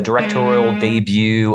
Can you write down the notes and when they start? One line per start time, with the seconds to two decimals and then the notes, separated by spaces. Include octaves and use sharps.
0.20 A3
0.25 G#3